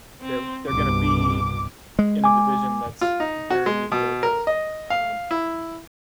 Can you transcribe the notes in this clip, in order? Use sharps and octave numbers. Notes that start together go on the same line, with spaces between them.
C4
C2 G2 B2 D6
G#3
G#5 D6
F4
D#4
F#4
G#3
B2
A#4
D#5
F5
E4